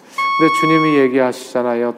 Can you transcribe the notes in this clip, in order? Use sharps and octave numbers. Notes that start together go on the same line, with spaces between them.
C#6